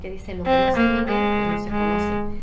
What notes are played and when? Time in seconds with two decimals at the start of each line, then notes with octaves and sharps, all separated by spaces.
0.46 C4
0.76 A#3
1.08 G#3
1.71 G#3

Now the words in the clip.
que dice, lo que no se mide, pues no se conoce.